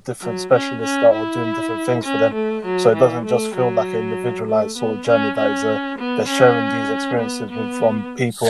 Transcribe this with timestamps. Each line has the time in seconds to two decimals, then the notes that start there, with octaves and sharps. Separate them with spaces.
0.22 F#3
0.52 C#4
0.82 C#4
1.13 E4
2.04 C#4
2.34 A3
2.65 F#3
2.95 E3
3.26 A3
3.56 F#3
4.47 A3
4.77 B3
5.08 C#4
5.38 C#4
5.99 B3
6.29 C#4
7.20 B3
7.51 B3